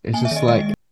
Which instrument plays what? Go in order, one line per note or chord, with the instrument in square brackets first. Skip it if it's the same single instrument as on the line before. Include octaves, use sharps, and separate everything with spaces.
[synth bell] A#3 G#5
E5
D#3
D#5
G#3 D#5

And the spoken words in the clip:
It's just like